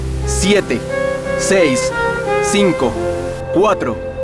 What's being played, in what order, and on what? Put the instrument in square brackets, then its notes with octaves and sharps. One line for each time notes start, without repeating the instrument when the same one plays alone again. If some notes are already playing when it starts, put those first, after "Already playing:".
[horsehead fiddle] G#4
C#5
C#5
C5
A#4
G#4
C5
F4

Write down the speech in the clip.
Siete, seis, cinco, cuatro,